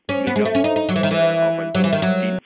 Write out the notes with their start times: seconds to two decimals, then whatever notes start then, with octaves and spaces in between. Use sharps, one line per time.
0.09 C#4
0.27 B3
0.36 G#3
0.45 A3
0.55 C#4
0.64 D#4
0.76 D#4
0.89 F#3
0.96 E3
1.03 D#3
1.11 E3
1.75 F#3
1.84 E3
1.93 D#3
2.02 F#3